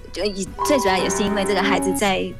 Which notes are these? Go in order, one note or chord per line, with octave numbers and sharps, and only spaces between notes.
G4 B5 C6
F#2
C#4